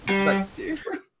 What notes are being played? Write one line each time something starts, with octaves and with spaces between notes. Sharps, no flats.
G3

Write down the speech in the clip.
And she's like, "Seriously?"